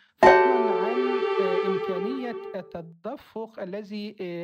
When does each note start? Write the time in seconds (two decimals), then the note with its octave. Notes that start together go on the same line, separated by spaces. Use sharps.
0.23 F#4 G4 A4 C#5 E5 F#5 A5